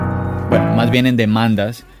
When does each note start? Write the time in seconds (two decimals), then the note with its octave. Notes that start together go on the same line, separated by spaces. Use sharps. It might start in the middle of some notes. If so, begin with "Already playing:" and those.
Already playing: F#1 E2 B2 F#3
0.52 A1 A2 E3 E4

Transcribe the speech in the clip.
bueno, más bien en demandas